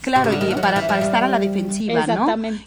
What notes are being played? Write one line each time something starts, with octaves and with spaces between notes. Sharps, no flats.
C3
C#3
D3
D#3
E3
F#3
F3
E3
F3
G3